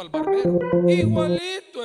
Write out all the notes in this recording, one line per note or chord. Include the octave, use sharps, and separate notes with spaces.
D#4
G4
F3
B4
F3
A2
F3